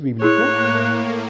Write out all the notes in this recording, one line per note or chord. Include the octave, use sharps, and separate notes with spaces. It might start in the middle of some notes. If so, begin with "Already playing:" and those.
A2 A#3 E4 G#4 C#5 F#6